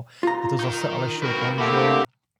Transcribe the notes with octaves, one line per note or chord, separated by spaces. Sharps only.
F4 A#5
D#4 A#4
C4 F#4 A#4 B4
D3 A3 A#3 C4 E4 G4 F#5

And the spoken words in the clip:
Je to zase Aleši o tom, že